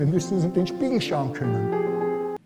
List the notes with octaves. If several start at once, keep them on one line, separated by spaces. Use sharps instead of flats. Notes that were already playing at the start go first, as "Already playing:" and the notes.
Already playing: F3
C4
F4
D3
F3 G4
G#4
C4
G#4